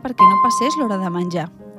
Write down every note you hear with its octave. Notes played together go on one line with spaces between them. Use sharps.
C6